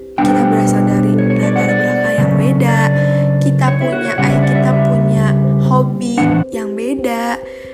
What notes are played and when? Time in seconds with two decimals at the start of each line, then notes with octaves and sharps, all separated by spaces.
0.18 B2 G3 B3 D4 G5
1.18 C#5
1.30 C#5
1.43 D5
1.56 F#5
1.69 D5
2.18 C#3 F#3 A3 C#4
2.68 D5
3.68 C#5
3.81 E4
3.93 F#4
4.05 C#5
4.18 C#3 G3 C#4 F#5
4.30 E5
4.42 D5
4.55 E5
4.68 E5
6.17 A2 E3 B3 D4 F#5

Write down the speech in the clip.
kita berasal dari latar belakang yang beda. Kita punya eh kita punya hobi yang beda.